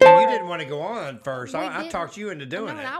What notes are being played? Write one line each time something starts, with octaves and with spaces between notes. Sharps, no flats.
C5 A5